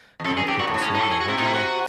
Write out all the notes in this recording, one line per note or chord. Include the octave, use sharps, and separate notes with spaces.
E2
F2 A4
F#2 G#4
G#2 G4
A#2 F#4
A2
G#2
A2 C#4
D#4
A4
G#4
F#4
C3 E4
D#4
E4
F#4